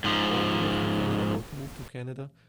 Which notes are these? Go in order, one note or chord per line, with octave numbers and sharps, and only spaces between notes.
G#2 F3